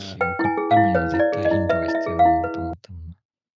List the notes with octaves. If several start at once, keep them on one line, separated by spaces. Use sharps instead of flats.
B4 G5
E4
G#5
G#4
F5
E4
B4 C#5
E4
D5
G#4
D#5
E4
B4 E5
E4
E5
G#4
F5
E4
B4